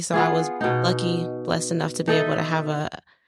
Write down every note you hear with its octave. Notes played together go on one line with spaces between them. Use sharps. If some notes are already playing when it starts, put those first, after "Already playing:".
B3 F4 G#4
B2 D#4
D#4 A4 D#5 E5